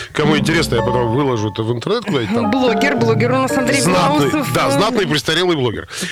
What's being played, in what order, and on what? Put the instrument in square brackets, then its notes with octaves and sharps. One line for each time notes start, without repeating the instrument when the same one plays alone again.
[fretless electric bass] D2 G3
C2
[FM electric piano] C#5 A5
[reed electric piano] C#4 D#5 G#5
G3 A4 A#4 F5 F#6
A#2 D3
C2 D4 A#4 D5 G#6
D#3 E3 F#3 G#5 D6